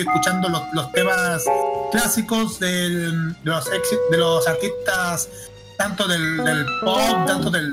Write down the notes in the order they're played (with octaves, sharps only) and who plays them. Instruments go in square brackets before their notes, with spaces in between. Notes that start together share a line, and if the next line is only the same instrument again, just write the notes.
[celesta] D#4 F#5 D#6 C7
B4 C#7 E7
G4 G#4 C#5 F5 G#5 A5
[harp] B4 C#5
[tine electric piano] B6
B3
F6
E6
A3
C4
F#4
C#4
D#2